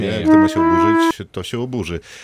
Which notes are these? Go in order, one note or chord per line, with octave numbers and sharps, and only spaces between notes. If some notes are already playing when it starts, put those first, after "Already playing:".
D#4
E4